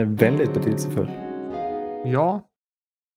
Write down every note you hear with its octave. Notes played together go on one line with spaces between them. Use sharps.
D3 F3 F#3 G#3 C4 D#4
G#3 C#4 D#4 F#4
B3 D#4 G#4 F5